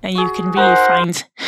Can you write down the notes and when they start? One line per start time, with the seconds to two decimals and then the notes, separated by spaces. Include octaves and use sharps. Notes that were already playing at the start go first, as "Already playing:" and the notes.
0.15 F#4 G#4
0.57 G#3 D#4 A#4 C5 F#5